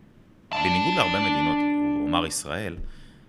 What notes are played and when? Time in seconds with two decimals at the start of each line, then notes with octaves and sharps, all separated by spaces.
0.53 D4 A5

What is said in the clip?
בניגוד להרבה מדינות, הוא אמר ישראל,